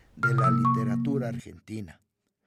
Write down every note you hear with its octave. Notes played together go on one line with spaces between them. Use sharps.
C3 F6
D#6
F3 A#3 E6
C3 C#6
F3 A#3
C3